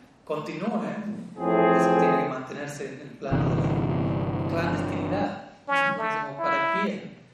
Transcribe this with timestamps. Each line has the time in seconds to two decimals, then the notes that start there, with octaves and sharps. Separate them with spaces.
1.38 F2 A2 E3 C4 G#4
3.31 G1 C3 E3
5.68 C#4
5.98 A3
6.39 E4